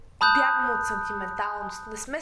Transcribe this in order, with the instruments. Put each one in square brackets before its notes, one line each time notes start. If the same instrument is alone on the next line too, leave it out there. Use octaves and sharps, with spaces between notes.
[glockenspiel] A5 B5 D#6 F#6 G6